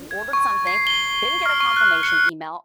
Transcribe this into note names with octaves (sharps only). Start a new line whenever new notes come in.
G#6
C#6
C7
G7
F6
C#6
F#6
C#7